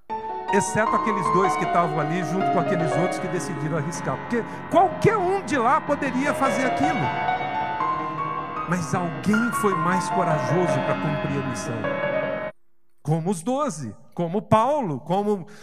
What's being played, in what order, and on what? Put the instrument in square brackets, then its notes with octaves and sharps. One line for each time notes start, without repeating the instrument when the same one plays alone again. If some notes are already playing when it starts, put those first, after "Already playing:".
[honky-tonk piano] A3 [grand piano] A5
[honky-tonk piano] F#4
[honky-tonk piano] F#4 [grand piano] A#5
[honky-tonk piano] A3
[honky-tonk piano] D#4 [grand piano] C6
[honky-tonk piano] A3 [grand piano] C#6
[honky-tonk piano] A3 [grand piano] C6
[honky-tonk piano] D#4 [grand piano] F#5
[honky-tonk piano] F#4 [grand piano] F5
[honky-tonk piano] F#4
D#4
D#4
[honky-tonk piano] C#3 [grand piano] F5
[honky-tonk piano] C#3
[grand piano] D#5
[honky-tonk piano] F#4
[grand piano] C#5
[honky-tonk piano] D#4
F#1
C#3
C#3
F#1
F2
F#1
F#1
F#1
[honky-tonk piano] F#1 [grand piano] D#5
[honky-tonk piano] F2
F2
F2
F#1
F#1
F2
F2
[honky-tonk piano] C#2 [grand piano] D#5
[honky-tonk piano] C#2 [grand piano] C#5
[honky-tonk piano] D#3 [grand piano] F5
[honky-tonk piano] C#2 [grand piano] F#5
[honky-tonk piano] C#2 [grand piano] A5
[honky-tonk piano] C#2
[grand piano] F#5
[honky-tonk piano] C#2
[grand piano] A5
[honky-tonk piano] C#2
[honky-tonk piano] D#3 [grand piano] C6
[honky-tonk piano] D#3
[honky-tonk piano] C#2 [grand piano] C#6
[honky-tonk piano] C#2
[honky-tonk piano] D#3 [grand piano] D#6
[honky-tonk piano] C3
C#2
D#3
[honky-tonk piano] F#1 [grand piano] F6
[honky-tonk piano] F#1 [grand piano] C#6
[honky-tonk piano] D#3 [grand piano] C6
[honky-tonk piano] F#2 [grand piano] A5
[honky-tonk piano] D#3 [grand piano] F5
[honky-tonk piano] F#1 [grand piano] D#5
[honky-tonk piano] D#3 [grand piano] C#5
[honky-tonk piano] F#2 [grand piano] D#5
[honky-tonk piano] F#2 [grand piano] D#5
[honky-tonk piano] F#2
F#2
F#2
D#3
[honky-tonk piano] F#1 [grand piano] C#5
[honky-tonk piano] F#1 [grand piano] C#5
[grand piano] D#5
[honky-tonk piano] F#1 [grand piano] C#5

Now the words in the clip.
exceto aqueles dois que estavam ali, junto com aqueles outros que decidiram arriscar. Porque qualquer um de lá poderia fazer aquilo. Mas alguém foi mais corajoso para cumprir a missão. Como os doze, como Paulo, como